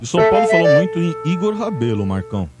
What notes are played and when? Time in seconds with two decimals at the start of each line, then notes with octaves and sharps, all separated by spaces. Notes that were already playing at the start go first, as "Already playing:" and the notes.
0.17 A4 E5
0.33 F5
0.49 E5
0.63 D5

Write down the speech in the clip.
O São Paulo falou muito em Igor Rabelo, Marcão.